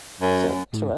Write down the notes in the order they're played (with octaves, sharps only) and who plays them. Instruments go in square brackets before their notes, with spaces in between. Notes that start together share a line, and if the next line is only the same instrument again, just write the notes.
[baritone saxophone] F#2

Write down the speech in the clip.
Så jag tror Mm.